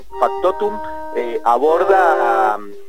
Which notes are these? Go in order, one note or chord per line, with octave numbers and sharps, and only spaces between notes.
G4 A#5
D#4
F4 G4 C5 D5